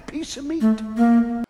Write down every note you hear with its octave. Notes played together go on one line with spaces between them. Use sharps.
A3
A#3